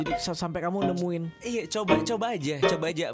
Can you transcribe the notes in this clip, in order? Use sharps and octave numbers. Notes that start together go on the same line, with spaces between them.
B4 F5
C#3
E2 A2 A3 D#4 A#4 C#6
G4 A4 A#4 C#5 D#5 E5